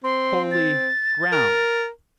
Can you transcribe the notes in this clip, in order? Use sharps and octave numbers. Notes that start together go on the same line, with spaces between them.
C4 C6
A6
A#4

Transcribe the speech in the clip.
holy ground.